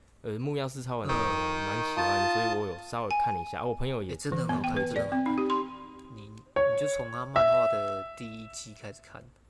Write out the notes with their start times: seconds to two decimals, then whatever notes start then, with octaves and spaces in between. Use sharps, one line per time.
1.09 D#3
1.97 F4 A5 D#6
3.11 G#5
4.32 E3
4.49 B3
4.64 G5
4.77 B4
4.96 D5
5.12 C4
5.26 D#4
5.38 G4
5.50 C6
6.56 C#5
7.36 E5